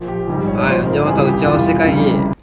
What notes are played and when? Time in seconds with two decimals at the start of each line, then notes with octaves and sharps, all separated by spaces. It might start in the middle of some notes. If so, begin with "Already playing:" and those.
Already playing: A#1 A#2 F3
0.08 G4
0.28 A#1 G#2 G3
0.47 C#5
0.58 C#5
0.67 A#1 G#2 F3 C5
0.86 A#4
1.05 C#2 C3 E3 G3 G#4
1.25 G4
1.44 E1 E2 E3 G3 F4
1.83 F1 F2 C#3 G3